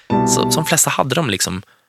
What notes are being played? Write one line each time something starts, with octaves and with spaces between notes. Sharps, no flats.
C2 B2 G3 A5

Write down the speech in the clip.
Så, som flesta hade de liksom